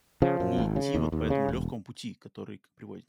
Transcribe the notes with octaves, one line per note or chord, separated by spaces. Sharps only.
C#3 F3
F#2
G#1
C#3
D#2
D#2
C#3
E1